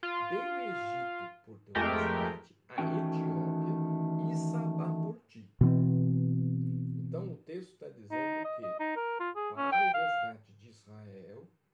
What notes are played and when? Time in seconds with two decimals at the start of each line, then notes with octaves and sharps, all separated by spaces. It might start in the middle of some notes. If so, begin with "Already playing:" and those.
0.03 F4
1.75 F2 G#3 A3 G4 A#4 G5
2.78 D#3 E3 A3 C#4 F#4 G5
5.61 B2 E3 C4
8.11 D#4
8.45 D#5
8.63 D#5
8.80 D#4
8.96 A#4
9.20 F4
9.36 G#4
9.57 C#4
9.72 G5
9.94 F5